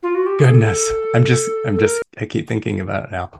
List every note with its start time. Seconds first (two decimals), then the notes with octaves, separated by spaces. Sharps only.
0.03 F4
0.15 F#4
0.26 G4
0.39 G#4
0.50 A4
1.75 A4
1.82 A#4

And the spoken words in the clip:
goodness, I'm just I'm just I keep thinking about it now.